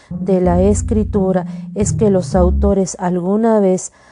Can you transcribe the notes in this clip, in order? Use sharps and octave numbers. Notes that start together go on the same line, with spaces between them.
F3 F#3
F#1 B1 F2 B3
F3 G3
F#2 A#2 D#3
B2 D3
C#2 C#3 E3 G#3